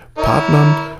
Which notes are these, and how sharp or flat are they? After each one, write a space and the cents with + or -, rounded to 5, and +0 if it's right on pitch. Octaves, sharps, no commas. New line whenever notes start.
E4 -15 A#4 +0 C#5 +30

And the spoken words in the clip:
Partnern.